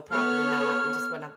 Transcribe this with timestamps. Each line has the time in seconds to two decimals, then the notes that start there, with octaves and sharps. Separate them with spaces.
0.11 B3 A4 C#5 F6